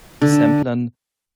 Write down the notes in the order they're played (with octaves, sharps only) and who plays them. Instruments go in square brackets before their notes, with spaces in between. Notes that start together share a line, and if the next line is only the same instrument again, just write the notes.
[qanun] D3